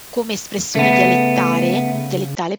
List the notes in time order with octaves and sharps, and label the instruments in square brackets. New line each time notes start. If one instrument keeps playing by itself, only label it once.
[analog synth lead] C#3 [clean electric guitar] A3 B3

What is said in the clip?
come espressione dialettare, dialettale